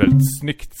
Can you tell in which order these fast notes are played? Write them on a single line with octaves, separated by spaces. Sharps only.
C#4 C4 C#3